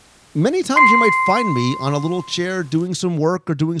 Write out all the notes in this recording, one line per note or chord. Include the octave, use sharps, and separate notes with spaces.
C6 C7